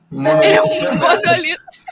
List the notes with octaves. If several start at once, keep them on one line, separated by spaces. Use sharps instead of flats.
D4 D#4 D#5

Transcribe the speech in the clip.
Um ele é monolito. um monolito.